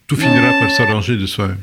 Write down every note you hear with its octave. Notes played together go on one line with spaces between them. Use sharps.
C#4 A5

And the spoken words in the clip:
tout finira par s'arranger de soi-même.